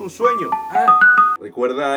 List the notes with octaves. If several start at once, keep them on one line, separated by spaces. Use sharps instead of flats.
D6
A5
F#5
D#6
F#6
D#6